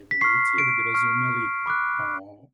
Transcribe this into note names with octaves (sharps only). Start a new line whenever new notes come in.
B6
C#6 F6 C7
D7
C#6 F6
B5 D6 F#6